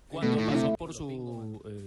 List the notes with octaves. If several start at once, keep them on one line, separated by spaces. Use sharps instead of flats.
B2 A3
A2
D3
C3 E4